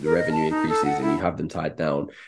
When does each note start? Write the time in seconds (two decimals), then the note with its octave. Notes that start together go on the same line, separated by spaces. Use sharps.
0.05 A#4
0.18 D#5
0.32 A5
0.50 D#4
0.69 A4
0.85 F#5
1.02 E4